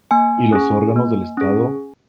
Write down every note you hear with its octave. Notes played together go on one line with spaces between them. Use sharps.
A#3 G#5
C#4 G#4
A#3
C#4 G#4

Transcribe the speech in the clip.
y los órganos del Estado